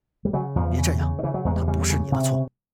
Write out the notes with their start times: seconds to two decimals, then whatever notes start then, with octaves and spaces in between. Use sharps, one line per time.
0.25 G3
0.33 C#3 F#3
0.55 E2 F3
0.78 C#3
1.01 C#3
1.19 D#3
1.23 C#3 E3
1.34 F#3
1.45 E2 G#3
1.56 G3
1.68 C#3 G3
1.90 C#3
2.12 C3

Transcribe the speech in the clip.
：“别这样。”他不是你的错，